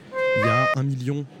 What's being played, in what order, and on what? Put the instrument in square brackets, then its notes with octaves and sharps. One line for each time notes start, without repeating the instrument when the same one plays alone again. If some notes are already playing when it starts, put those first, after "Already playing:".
[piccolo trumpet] C5
D#5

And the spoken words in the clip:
Il y a un million